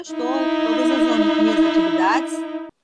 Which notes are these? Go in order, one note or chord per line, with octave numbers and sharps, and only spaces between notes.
D#4 E4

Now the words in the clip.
estou, todas as minhas atividades